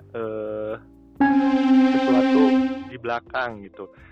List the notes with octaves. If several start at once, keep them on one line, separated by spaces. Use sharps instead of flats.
C4 C#4 G#5